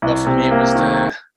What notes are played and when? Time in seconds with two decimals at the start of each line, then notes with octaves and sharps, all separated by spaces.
0.02 C2
0.27 C3
0.51 A#3
0.76 D#3